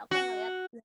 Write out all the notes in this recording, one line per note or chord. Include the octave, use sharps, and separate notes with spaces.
F#4